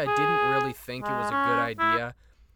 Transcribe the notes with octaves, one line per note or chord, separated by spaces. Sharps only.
G#4
G#3
C#4
E4